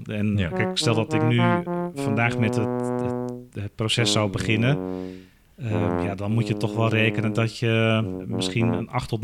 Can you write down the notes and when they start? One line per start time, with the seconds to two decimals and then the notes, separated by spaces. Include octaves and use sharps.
0.51 F#3
0.81 D#3
1.09 D#3
1.38 F3
1.66 F3
1.95 C#3
2.24 B2
3.98 G#2
4.26 F#2
5.71 F2
6.28 G#2
8.01 F#2
8.30 F#2
8.59 F2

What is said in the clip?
En Ja. kijk, stel dat ik nu vandaag met het, het, het proces zou beginnen. Ehm, ja, dan moet je toch wel rekenen dat je misschien een acht tot